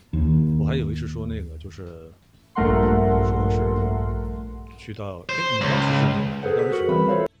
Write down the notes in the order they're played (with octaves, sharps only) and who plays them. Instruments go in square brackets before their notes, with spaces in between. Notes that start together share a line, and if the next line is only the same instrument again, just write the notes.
[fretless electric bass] D#2
[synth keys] A#1 G2 A3 A#4 F#5 C6
[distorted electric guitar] C5
C#2
[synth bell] G#4 A4 B4 C5 F#5
B6
F#4 A#4 C#7 F#7
E3 G3 C4 B4 E5 B5
F4 A4 C5 C#5 F5